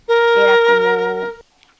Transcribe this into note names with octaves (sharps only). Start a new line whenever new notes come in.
A#4